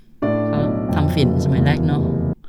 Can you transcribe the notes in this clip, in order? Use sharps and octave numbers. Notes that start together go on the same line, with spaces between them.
A2 D4 D5
B1
F2
F#1
E2
F1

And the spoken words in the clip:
เขาทำฝิ่นสมัยแรกเนาะ